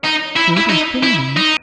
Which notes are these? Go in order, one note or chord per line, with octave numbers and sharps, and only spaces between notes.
D#4
E4
E4
D#4
E4
D#4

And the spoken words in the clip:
流入森林，